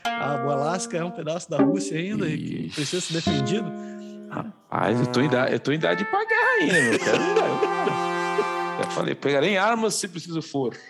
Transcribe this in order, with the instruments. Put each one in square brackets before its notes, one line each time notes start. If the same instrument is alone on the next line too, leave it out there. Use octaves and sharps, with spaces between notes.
[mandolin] A#3
[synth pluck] G#3 C#4 D4 G4 C#5
[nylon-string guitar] G#3 F4
[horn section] B2
[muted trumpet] A4
A5
[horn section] F3 G4